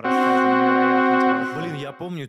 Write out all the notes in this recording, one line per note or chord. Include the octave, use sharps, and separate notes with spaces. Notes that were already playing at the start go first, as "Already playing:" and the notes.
C4 F#4